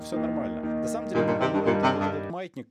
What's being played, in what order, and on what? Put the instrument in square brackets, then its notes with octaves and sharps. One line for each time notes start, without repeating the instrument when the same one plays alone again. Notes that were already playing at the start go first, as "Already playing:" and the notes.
Already playing: [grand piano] D#2 D#3 A#3 D#4
D#2 D#3 A#3 D#4
D#2 D#3 A#3 D#4
[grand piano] G2 D#3 G3 [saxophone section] A#2
[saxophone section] A#2
C3
G2
[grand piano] G2 D#3 G3 [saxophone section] A#2
[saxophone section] C3
G2